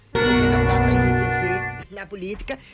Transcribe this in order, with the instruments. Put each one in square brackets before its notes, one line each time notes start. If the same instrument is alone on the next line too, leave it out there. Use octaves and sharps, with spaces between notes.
[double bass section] F#1 B1 B3 [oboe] D4 [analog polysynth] F#4 [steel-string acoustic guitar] A#4